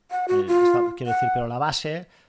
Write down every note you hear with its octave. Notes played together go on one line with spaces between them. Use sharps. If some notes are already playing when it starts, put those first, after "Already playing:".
F#5
F#4
F4
F#5